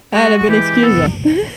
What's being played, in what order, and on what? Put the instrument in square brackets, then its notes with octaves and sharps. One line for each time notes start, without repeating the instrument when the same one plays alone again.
[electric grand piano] G#3 [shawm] F#4
[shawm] F#4
[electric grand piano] E3 [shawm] G4
[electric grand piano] B3 [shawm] A4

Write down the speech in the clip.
Ah, la bonne excuse.